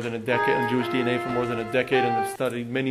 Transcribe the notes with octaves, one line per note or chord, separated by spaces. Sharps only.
D#4 G#4
F4 E5
G4